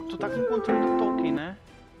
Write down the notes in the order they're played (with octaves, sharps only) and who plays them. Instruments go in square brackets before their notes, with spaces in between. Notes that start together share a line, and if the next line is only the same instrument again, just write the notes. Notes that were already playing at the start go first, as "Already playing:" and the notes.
Already playing: [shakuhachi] E4
C5
B4
A4
G4
[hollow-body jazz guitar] A3 C4 [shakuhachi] F4 G4
[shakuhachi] E4